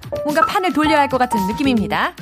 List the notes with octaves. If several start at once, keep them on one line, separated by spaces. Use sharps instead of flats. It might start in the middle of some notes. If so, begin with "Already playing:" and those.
D5
E6
A5
A#5
G#3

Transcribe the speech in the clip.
뭔가 판을 돌려야 할 것 같은 느낌입니다.